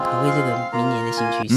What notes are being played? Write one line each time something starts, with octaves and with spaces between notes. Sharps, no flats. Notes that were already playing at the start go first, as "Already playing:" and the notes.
Already playing: G#3 C4 F4
F5
A#3 F4 A#5
G#5